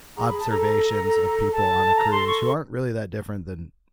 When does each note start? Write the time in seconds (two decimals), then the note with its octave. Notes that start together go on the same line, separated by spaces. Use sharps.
0.17 G#4 A#5
0.28 G#4 B5
0.40 A5
0.47 A4 A#5
0.62 A#5
1.07 A4
1.52 A4 A5
1.96 A#5
2.11 C6
2.27 C#6